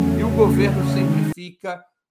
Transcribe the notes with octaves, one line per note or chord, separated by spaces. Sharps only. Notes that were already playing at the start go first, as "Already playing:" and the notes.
Already playing: E2 C#3 F#3 A3 C#4
D#3 G#3 D#4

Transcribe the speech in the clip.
E o governo sempre fica